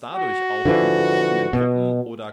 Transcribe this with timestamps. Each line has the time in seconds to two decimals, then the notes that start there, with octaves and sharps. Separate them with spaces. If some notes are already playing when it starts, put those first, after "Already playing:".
0.15 F#4
0.65 D3 E3 F3
1.53 B2